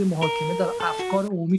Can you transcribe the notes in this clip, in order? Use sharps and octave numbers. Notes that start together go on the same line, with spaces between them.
A#4
A4
F#4